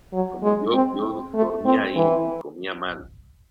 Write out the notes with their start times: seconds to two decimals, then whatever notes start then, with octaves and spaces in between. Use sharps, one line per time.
0.13 F#3
0.43 G#3
0.74 C4
1.35 A3
1.65 C4
1.96 E3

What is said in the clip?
como yo, yo dormía ahí y comía mal,